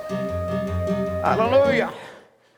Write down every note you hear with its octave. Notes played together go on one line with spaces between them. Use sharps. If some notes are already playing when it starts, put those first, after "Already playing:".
Already playing: D#5
C3 G3
F2
C3 G3
F2 D#5
C3 G3
F2
C3 G3
G#2 C#5
D#3 A#3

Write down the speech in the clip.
Hallelujah.